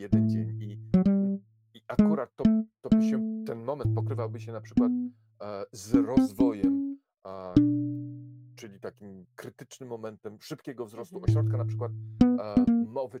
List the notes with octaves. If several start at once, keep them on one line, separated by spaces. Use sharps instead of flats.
A2 A3
F#3
G3
G#3
A3
A3
A2
B3
C#4
C4
C#4
C#4
B2 D4
A2
B3
B3
A#3